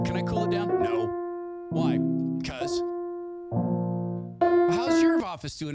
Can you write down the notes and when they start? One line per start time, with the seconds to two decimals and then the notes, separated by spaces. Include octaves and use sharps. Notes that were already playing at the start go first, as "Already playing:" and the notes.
Already playing: A#2 F3
0.36 F4
0.69 F#4
0.81 F4
1.71 C3 E3
2.61 F4
3.51 A#2 F3
4.41 F4
4.87 E4